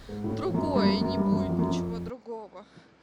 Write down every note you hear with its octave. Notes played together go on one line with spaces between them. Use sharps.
G#2
A2
F2
F#2
G2
F#2
F#2
G2
F#2
F2
F#2
F2